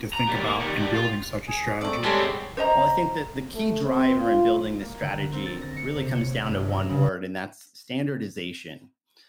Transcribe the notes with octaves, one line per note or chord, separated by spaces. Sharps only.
A#5
D#2 G3
A#3
D#3 G3
G2 G3
F4
G#4
A3 C4 D5 A#5
G3 G#3 B3 C4 A4 C#5 D6
C5 D#5 A#5
A3
C4
F4
A#3
D3
C4
A6
A#6
C#7
C3
C#5
G1
F#3
C#3